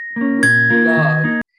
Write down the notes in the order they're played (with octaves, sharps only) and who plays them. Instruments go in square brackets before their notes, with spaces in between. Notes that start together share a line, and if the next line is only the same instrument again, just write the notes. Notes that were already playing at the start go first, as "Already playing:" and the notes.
Already playing: [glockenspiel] A#6
[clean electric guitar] A#3 C#4
[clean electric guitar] A#2 [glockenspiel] G#6
[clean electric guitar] A#3 F4 A#4
D#3
A#3 D#4